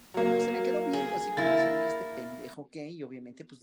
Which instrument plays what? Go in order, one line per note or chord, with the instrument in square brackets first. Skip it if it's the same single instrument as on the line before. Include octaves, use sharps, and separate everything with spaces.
[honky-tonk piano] F#3 A#3
[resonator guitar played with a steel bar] G#4
[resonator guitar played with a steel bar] A#3 E4 [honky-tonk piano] A6